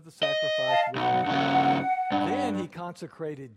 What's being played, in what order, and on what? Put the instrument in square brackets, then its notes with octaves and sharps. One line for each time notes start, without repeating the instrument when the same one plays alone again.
[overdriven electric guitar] D#5
[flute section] F5 A5
[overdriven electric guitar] B1 [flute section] F#5
[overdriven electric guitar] G2 C#3
G2